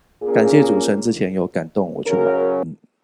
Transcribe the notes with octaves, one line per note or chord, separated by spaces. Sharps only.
A#2 A#3 C#4 G#4
F#2 C#3 F#3 C#4 A#4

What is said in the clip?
感谢主神之前有感动我去买，嗯，